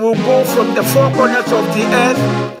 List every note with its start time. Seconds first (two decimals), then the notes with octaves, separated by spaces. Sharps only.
0.13 D#3 G#3 B3
0.46 F#3 A#3 C#4
0.80 C3 E3 A3
1.13 A#3 D#4 G4
1.46 E3 A3 C#4
1.80 F3 G#3 C4 F4
2.13 B2 G#3 C#4 F4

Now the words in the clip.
will go from the four corners of the earth.